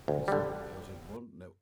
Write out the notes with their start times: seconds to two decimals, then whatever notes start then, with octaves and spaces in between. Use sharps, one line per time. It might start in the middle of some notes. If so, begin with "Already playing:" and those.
0.08 D2
0.28 D3 G3